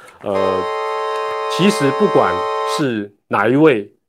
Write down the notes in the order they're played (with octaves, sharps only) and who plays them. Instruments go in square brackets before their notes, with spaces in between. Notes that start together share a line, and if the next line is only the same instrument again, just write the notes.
[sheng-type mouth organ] A4 C#5 D#5 G5 C6 D#6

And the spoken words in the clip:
呃，其实不管是哪一位。